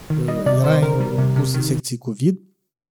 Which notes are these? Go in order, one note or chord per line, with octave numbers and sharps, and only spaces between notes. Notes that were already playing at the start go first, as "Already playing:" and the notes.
D#3
G3 D#5
C3 D5
C3 C5
D#3 A#4
G3
C3
C3
D#3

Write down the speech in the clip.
era pus în secție COVID,